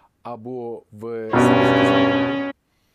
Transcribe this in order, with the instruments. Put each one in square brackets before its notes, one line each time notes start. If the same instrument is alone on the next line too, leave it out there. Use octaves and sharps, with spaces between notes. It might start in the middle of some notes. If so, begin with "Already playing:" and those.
[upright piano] E1 B2 [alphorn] G2 [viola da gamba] C#4